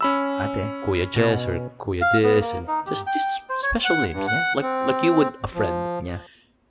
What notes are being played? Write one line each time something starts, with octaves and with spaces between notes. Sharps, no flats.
C#4 B5 E6
B2
F5
B3
A#3
D#4
G4
G5
C5
C#5
F#5
G2
F#5
C4
F3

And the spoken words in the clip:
Ate. Kuya Jess or Kuya this and just just special names. Yeah. Like like you would a friend. Yeah.